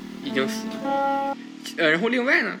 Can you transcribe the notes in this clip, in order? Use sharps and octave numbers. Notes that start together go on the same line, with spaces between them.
A3
C#4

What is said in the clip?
已经死了。呃，然后另外呢，